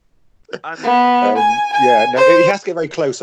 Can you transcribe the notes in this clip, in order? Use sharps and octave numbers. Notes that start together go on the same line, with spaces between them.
B3
G#5
G#5
C5